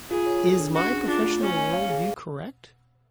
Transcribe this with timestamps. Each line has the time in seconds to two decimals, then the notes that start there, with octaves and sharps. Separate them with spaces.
0.10 F4 G#4
0.26 C#5
0.43 A4
0.59 D4
0.75 C#4 F#4
0.92 G#4
1.08 D4 F4
1.24 A3
1.41 C#4 C#5
1.57 G#5
1.73 F5
1.90 G#4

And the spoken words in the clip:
is my professional worldview correct?